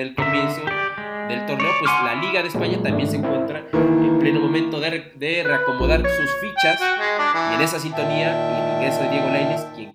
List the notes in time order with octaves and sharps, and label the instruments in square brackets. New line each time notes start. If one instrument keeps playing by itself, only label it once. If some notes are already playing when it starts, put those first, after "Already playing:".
[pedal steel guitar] D3 A#4 E5
G4 D5
G#3
C#5 D5
F#5 G#5 C6 D6 F6
E4
[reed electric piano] A#2 F#3 G#3
G#2 D#3 A3 D4
C4 E4 A#4
[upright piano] D#3 E3 A#3
[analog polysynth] B4
A#1
C#5
[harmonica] G5
F#4
G#3
D4
E3
[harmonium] A#2 D#3 E5 G5 A5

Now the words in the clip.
del comienzo, del torneo, pues la Liga de España también se encuentra en pleno momento de, reacomodar sus fichas y en esa sintonía el ingreso de Diego Lainez, quien